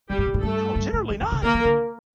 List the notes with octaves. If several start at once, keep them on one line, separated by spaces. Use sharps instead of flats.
A#2 G3 G4
A2
A#2
A2
G2 A3 A4
G2
A2
F2
F2
C3
D3 A#3 A#4
E3
D3